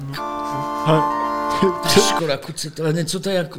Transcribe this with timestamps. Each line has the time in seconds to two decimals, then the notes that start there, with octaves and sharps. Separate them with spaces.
0.16 A3 D4 F4 D6
0.52 C6
0.96 A5
1.10 A#5
1.23 C6
1.59 A3 D4 F4
1.84 F5
1.94 G5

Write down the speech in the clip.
No. No. To je škoda, kuci, to je něco to je jako...